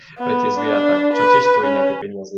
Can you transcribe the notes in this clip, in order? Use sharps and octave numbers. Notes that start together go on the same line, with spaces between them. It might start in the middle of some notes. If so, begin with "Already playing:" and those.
B3
D4
B4
C#4